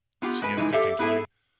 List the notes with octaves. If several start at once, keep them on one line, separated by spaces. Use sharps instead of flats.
B3 F4 G4 F#5
G#3 B4
G2 C#3 E3 G#3 D#4
G4 A4 D5 E5 F5
B3 E4 G#4 A4 E5